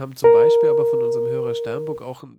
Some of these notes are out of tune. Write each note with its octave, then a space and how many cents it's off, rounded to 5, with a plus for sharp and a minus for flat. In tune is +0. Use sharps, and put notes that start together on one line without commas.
A#4 +0